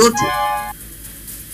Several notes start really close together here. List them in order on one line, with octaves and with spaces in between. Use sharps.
G#5 C6 D5 F#5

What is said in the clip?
otros.